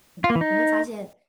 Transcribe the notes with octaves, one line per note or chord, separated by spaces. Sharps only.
F4
A#3
E3
D#4